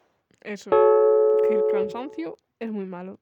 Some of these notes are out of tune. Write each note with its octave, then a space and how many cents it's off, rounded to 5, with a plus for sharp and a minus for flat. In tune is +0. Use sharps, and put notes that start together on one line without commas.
F#4 +0 A4 -30 C#5 +0